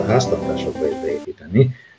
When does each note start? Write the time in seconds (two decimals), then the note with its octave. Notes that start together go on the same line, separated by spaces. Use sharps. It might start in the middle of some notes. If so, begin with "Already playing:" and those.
Already playing: E2 B2 G3 B3
0.09 G4
0.26 D4
0.42 C4
0.75 C4
0.84 D4
0.91 C4
1.09 D4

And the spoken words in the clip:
a háztartásokba is beépíteni.